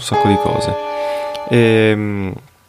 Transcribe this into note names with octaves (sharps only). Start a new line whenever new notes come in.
D4 G#4 D5